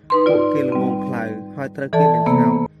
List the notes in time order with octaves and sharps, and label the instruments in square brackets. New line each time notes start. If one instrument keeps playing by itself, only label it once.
[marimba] D#4 B4 C6
F4 D5
G3 C4
E3 A4 D5 A5
C3 A#3 B3